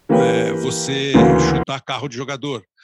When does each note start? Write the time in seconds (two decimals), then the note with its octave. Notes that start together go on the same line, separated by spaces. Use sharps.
0.09 E3 A#3 C#4 G4 B4
1.14 D2 C#3 E3 A#3 C#4